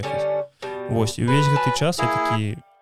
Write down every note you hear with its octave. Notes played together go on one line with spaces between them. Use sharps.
D3 G3 C#4
B2 G3
G#3 B4
F#3 G#5 A5
A#3 E4 G#4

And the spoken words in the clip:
ехаць. Вось і увесь гэты час я такі